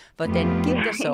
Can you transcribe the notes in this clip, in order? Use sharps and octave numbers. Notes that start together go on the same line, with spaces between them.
F2 A3 B3 F4 G4